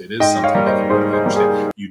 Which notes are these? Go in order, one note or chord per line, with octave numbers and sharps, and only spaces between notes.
G#2 D#5 G5
C#5 F5
G3 A#3
C5 D#5
G#2 G#4 C5
G#4 C5
G3 A#3
G#4